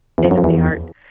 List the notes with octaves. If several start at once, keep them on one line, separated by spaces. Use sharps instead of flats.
E2
F2
F#2
F2
E2